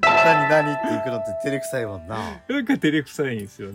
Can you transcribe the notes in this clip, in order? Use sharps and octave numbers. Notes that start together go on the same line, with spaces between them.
E5 A5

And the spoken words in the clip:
何何って行くのって照れくさいもんな。なんか照れくさいんですよね。